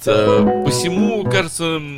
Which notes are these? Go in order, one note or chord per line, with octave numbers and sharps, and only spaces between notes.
B2 C#5
B4
G#3 D#4
F#4
B2
G#3 D#4
B2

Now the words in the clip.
э, Посему, кажется,